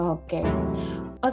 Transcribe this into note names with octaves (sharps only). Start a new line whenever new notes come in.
D#2 A2 C3 E3 F#3 G#3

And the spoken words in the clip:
okay. oke.